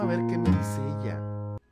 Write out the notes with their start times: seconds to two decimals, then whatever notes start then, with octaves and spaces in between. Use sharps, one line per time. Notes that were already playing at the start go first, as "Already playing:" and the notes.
Already playing: A#2
0.45 F#2
0.52 G#2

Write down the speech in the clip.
a ver qué me dice ella.